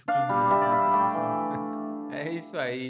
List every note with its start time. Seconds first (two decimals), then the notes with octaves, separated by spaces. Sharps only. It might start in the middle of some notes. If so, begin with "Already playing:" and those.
0.08 D4 F5
0.29 G3
0.51 G3 E5
0.61 D5
0.72 D4 E5
0.93 A3 G5
1.14 E3